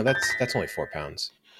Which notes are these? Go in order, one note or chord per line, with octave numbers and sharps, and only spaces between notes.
G6
A6
A#6
B6